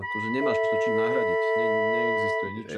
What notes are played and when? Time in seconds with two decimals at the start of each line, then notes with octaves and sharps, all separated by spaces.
0.03 B5
0.41 A4 E5